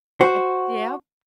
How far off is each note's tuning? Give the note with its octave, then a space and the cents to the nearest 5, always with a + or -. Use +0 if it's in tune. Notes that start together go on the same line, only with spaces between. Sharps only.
F#4 +0 C5 +0